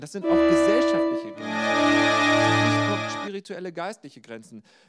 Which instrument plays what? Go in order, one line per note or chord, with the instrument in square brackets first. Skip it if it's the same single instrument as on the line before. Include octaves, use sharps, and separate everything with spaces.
[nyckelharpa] E4 D5
[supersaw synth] A2 D4 D#5 G#5 D6 A#6